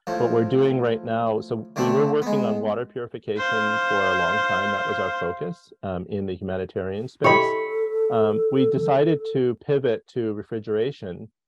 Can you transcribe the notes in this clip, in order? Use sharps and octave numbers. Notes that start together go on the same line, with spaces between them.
A2 F3
D3 A3 C4 D4
G#3 B3
C5 F5
E4 G4 A4 C#5 D#5 B5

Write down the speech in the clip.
what we're doing right now, so we were working on water purification for a long time. That was our focus um, in the humanitarian space. Um, we decided to pivot to refrigeration